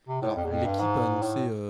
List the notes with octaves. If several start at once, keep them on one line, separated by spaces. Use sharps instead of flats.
C3
A2
F2
E2
F2
G2
G#2
A2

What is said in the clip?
Alors, l'équipe a annoncé